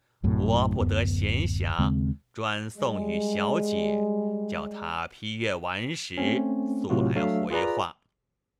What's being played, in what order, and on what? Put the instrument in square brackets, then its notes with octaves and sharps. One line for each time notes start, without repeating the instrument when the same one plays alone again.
[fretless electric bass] A#1 F#2 A2 C3
D1 G1 F#2 B3
D#2 C#3 G#3 C4
[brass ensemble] G3 G#3
[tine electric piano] A3 C4 C#4
A2 C3 F#3 F4 F#4
F#3 A3 D4 E5 F5
F4 G#4 B4 D5 A#5